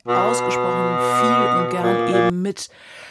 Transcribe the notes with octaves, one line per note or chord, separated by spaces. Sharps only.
B2
A#2
A#2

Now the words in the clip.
ausgesprochen viel und gern eben mit